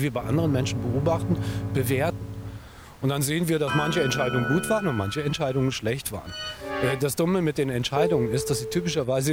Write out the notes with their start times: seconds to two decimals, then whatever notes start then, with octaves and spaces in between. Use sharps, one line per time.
0.14 A1 G2
3.68 D2 B5 D6 E6 F#6 G6 D#7
6.26 D#5 F#6
6.59 C#4 G4 G#4 C#5 D5
7.97 A4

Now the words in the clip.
wir bei anderen Menschen beobachten, bewerten. Und dann sehen wir, dass manche Entscheidungen gut waren und manche Entscheidungen schlecht waren. Äh, das Dumme mit den Entscheidungen ist, dass sie typischerweise